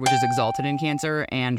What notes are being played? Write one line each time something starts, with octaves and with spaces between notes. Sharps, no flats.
G5